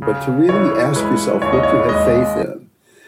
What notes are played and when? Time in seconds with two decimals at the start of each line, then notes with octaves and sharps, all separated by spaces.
0.02 C#3
0.49 E3 C#5
0.96 G#3 B4
1.42 D#2 C#5
1.53 D#5
1.63 C#5
1.89 G#3 D#5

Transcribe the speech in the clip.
But to really ask yourself what do you have faith in